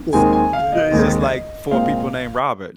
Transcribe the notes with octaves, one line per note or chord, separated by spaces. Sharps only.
D#2 D#3 G#3 C4 G#5
G#5
F5
D#5
D#2 D#3 G#3 C4
A#2 G#3 C4 F5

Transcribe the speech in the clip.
people. Yeah, Yeah, it's yeah. just like four people named Robert.